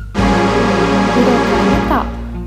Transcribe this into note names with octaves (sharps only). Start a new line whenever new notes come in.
F3 G3 A#3 C#4 G#4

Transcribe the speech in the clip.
あの理論から見た